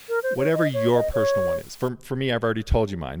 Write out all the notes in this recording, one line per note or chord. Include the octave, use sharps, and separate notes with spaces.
A#4
C5
C#5
D#5
C#5
D#5
C#5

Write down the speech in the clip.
Whatever your personal one is. For for me, I've already told you mine.